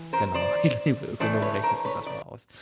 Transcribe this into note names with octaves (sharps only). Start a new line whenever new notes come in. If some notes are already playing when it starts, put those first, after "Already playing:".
Already playing: E3
A#4 C5
C5 D5
E3 A3 D4 C5 D5
B4 C#5
A#4 C5
B4 C#5
D5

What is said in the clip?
Genau, liebe Ökonom, rechnet uns das mal aus.